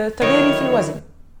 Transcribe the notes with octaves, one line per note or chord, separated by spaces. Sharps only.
D3 D#3 F#3 E4 C#5